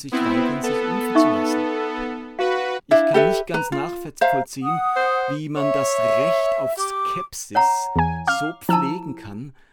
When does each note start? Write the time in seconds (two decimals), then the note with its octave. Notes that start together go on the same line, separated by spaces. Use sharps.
0.12 B3 C4 E4
0.63 B3 A4
1.15 D#4 E5 C#6
2.39 F#4 B4 F5
2.91 D4 E4 E5 F5
3.14 G4 A4 B4 E5
3.54 B4 A#5
3.72 F4
4.21 C5 E5 F5 A#5
4.62 F#5 D#6
4.96 C5
5.57 C#5 E5
6.77 G4 D6
7.55 C#5 F#5 A#5
7.96 E2 G#5
8.27 F5 D6 F6
8.69 F3 E4 A5 E6